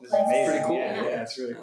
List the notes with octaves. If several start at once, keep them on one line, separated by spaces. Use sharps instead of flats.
D5 D#5 G5 G#5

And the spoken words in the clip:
This is amazing. Pretty cool. Yeah, yeah, it's really Absolutely.